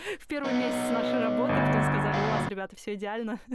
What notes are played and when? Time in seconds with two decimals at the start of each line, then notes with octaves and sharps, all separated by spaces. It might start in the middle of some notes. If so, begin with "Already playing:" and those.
0.44 B3 D#4
1.49 G1 D2
2.14 A#2 F#3 F5